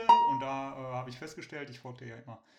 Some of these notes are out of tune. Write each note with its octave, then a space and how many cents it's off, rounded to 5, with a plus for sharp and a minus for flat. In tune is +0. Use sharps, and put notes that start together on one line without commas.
A#5 +20